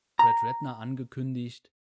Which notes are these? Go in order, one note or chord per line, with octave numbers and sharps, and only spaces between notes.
A#5